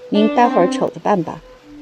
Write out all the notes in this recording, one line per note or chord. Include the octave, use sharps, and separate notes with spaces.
D4
C4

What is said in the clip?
您待会儿瞅着办吧。